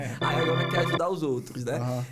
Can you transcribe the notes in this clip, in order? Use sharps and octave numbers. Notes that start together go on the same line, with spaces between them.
C3 E3 F4 D5 D6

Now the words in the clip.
aí agora quer ajudar os outros, né?